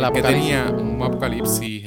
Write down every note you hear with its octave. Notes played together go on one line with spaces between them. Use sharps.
C#2 A4
G#4
C#3 F#3 A3 F#4
C#2 G#4
B2 F#3 A3
C#2
B2 F#3 A3
B1
A2 F#3 A3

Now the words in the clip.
que apocalipsis. tenía un apocalipsis,